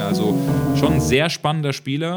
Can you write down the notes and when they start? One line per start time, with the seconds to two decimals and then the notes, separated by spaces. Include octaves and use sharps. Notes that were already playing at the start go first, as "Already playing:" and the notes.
Already playing: E3
0.11 F#3
0.30 C#3
0.47 F1 D3
0.67 C#3
0.85 D#2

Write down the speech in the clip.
Also schon ein sehr spannender Spieler.